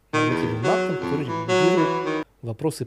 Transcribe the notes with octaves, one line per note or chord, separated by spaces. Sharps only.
D#3
E2
F#3
F2
E3
F#3
E3
D#3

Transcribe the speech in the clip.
нормативным актом, который регулирует вопросы